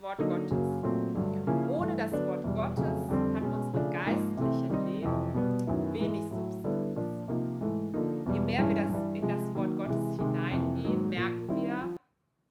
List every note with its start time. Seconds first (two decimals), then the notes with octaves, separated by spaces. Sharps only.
0.19 D3 F#3 A#3 D#4
0.51 F#2 C#3 F#3 A#3
0.83 A#2 F#3 A3 C4
1.14 G2 D3 F#3 A3
1.47 C#3 F3 A#3 C#4 E4
1.79 G2 E3 A3
2.12 D3 F#3 B3 D4
2.44 E2 B2 G3
2.76 F2 C#3 F#3 A3
3.08 F2 D3 G3 C4
3.41 B2 G#3 C#4
3.74 C#3 F3 A3 D4
4.06 G#2 F3 A#3 D#4
4.37 C3 E3 A3 C4
4.70 D#3 G3 C4 D#4
5.02 F2 C3 E3
5.34 B2 G3 B3
5.67 F#2 D#3 F#3 B3 E4
5.99 G#2 E3 G#3
6.31 A2 F#3 A3
6.64 D3 G3 B3 E4
6.96 A#2 F3 A#3 D4
7.28 C3 F3 A#3 D#4
7.61 G#2 E3 A3
7.94 D3 F3 A#3 D#4
8.26 E2 B2 G3
8.58 G2 E3 G#3 C#4 E4
8.89 G2 E3 G3
9.22 C3 F3 G#3
9.55 D#3 F#3 A#3
9.86 C3 E3 G#3
10.19 C3 D#3 G#3
10.51 F2 C3 E3
10.84 G#2 D#3 F#3 A#3 D#4
11.16 A#2 F3 A#3
11.48 D#3 G3 C4 E4
11.81 F3